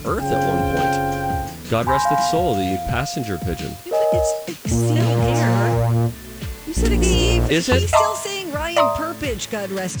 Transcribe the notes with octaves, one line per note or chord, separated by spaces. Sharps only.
C#3 C4 F4 G5
G#5 B5 C6 G6 A#6
F5
A#4 C#5 D#5 G#5
A#2
A#1
F2
D#5 E5 A5 A#5 C6 D6
D5 E5 A#5 C6 D#6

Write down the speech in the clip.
Earth at one point. God rest its soul, the passenger pigeon. It- it's, it's still here. You said Steve. Is it? He's still saying Ryan Perpich, God rest